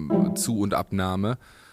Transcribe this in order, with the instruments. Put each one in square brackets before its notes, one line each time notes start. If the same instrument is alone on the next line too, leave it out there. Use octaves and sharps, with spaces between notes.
[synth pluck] F3 G3 G#3 E4